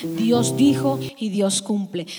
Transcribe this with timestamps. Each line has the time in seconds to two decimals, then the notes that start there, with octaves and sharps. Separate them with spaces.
0.03 E3
0.34 C3
0.65 C3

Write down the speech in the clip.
Dios dijo y Dios cumple.